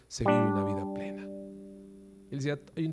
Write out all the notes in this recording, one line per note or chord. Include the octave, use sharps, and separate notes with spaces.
G3 D4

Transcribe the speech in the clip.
se vive una vida plena. Él decía, hay un